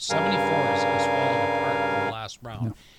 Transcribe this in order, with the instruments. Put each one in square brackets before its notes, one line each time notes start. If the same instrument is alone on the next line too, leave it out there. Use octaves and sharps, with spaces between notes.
[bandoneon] G2 C#3 G3 A#4 F5 G#5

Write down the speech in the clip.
74 is, is falling apart in the last round.